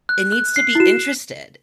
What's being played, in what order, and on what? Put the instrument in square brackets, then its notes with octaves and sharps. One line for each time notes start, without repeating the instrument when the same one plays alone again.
[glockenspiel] F#6
F#6
C7
[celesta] E4
[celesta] F#4 [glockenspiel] E7